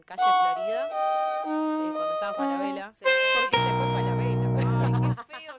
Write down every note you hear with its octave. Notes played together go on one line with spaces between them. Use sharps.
F#5 C#6
E5
D#5 G5
D#4
D#5
C#4
C5
B1 A#4